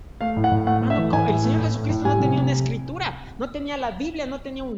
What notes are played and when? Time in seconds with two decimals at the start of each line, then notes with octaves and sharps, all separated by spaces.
0.21 A3 F5
0.36 A2
0.44 F#5
0.51 A2
0.67 A3 F#5
0.82 A3
0.90 E5
0.98 E3
1.13 A2 G#5
1.29 A2
1.44 A3
1.59 A2
1.74 A3
1.90 A2
2.05 G3 G#5
2.20 C3
2.35 C3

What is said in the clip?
Hermano, el Señor Jesucristo no tenía una escritura, no tenía la Biblia, no tenía un